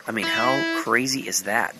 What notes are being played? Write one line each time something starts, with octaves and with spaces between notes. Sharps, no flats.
E4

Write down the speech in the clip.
I mean, how crazy is that?